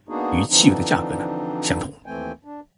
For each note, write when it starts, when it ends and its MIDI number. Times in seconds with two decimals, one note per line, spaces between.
0.09 0.44 58
0.09 0.44 59
0.09 0.44 62
0.09 0.44 63
0.09 0.44 66
0.09 0.44 68
0.49 1.82 50
0.49 1.82 52
0.49 1.82 53
0.49 1.82 60
0.49 1.82 62
0.49 1.82 63
2.06 2.32 39
2.06 2.32 52
2.06 2.32 57
2.06 2.32 60
2.06 2.32 79
2.06 2.32 80
2.44 2.60 62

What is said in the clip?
与汽油的价格呢。相同。